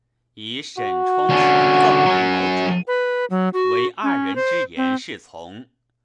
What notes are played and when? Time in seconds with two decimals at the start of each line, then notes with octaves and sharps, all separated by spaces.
0.78 F#4
1.29 D3 C#4
2.06 F#3 C#4
2.87 B4
3.30 F#3
3.53 F#4
4.03 C#4
4.36 C5
4.77 C4